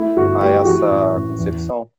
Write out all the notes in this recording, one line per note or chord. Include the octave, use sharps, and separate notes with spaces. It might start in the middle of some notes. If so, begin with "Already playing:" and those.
Already playing: A3 E4
G1 F#4
A3 G4
E3 F#4
A1
A1
E2